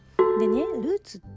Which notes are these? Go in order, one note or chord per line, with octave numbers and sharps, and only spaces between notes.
F#4 A4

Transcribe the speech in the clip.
でねルーツっ